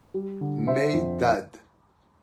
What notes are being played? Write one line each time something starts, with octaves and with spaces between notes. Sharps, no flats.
G3
D3
D3 C5 E5
F2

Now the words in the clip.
Meidad,